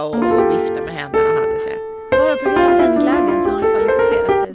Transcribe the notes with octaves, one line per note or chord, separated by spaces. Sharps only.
A#3
F4
A4
G4
A4
C5
G4
F4
F4
E4
D4
F4
F4
G4
A4
A#4
C5
A#4
A#4
G4